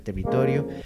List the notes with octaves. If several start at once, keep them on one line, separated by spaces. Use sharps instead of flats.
F2 C#3 F3 G#3 A#3